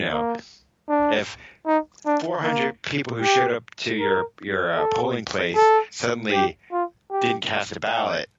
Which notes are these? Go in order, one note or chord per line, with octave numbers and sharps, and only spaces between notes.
A#3
D4
D#4
D4
A#3
G4
A#4
A4
A4
G4
F4
G4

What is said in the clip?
know, if 400 people who showed up to your your uh, polling place suddenly didn't cast a ballot,